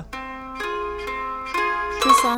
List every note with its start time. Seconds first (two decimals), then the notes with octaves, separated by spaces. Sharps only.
0.13 C4
0.60 F4 G#4
1.07 C4
1.54 F4 G#4
2.01 A#3 E6
2.09 C#6
2.18 C6